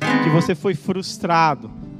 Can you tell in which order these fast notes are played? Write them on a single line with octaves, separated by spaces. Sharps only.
D#3 G#3 B3 C4